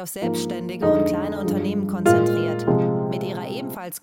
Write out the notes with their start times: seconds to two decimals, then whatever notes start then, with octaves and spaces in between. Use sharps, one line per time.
0.22 G#2 F3 A#3
0.82 F2 D3 G#3 D#4
1.44 G2 F3 G#3
2.05 A#2 G#3 F4
2.67 C3 F3 G#3